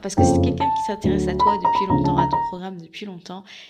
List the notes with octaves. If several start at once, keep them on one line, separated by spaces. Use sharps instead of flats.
F#1 F2 C#3 F3 G5
A5
D2 D3 F#3
B5
A#5
A#5
B5
D2 C#3 F3 A#5
A5
A#5
A#5